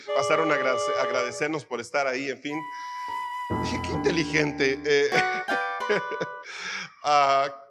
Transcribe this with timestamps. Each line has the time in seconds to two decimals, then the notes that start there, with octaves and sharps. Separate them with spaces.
0.08 G#4 D5
2.50 B5
3.08 A#5
3.50 F1 B1 F2
3.92 D#2 D3
5.12 F#4 D5 F#5
5.48 B4 D5 F5 G5
5.80 B4 D5 C6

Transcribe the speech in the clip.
Pasaron a agradecernos por estar ahí, en fin. Dije, qué inteligente. Eh, ah,